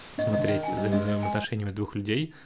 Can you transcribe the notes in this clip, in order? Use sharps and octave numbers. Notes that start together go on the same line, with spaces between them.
A2 D#5
G#2
D3 D#5
D#3 D#5
F#3 G#5
G3 D#5
G#3 D#5
D#5
G#5